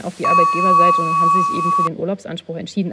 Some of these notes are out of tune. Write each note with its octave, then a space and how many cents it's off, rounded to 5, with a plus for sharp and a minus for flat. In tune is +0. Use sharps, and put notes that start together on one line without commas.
C#6 +30